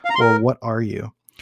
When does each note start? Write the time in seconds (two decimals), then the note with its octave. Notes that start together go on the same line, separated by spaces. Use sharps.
0.05 F5
0.10 A#5
0.15 C6
0.20 A#4